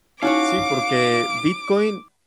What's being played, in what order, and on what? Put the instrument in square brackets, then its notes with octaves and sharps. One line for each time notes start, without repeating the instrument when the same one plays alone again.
[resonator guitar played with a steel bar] C#4 F#4 C#5 [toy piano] D#4 E4 [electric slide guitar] F5 [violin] D6